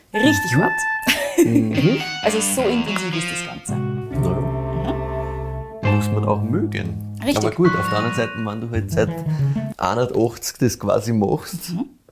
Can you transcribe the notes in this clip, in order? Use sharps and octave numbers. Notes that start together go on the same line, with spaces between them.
A5
D#3
F#5
G2
E2
F#3
F3
A2 C3 G#3 F#4
C2 C3 A3 C#4 D4
G#2 C5 A5
G#2 F3 G3 C6 C#6 F#6 B6
A#6 F7
D#7
G2
E3
E3
D#3
C#3
A3